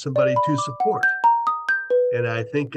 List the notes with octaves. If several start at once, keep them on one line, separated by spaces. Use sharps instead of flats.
D5
B5
D6
F#5
G6
A#5
D#6
G6
B4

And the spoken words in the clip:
somebody to support? And I think